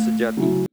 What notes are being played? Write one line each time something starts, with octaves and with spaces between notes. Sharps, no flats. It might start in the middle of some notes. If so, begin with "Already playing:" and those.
Already playing: A3
C#3 F#3 C#4 E4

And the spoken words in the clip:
sejati,